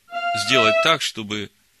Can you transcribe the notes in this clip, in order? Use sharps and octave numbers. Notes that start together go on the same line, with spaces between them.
F5
E5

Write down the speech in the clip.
сделать так, чтобы